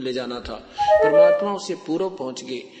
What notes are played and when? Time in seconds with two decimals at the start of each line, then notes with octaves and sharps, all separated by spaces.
0.79 G#5
0.90 D#5
1.01 A4
1.12 D5